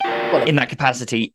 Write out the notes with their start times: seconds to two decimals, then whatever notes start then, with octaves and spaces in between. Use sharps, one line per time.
0.01 G5
0.04 F4
0.08 A#4
0.11 D5
0.15 F#4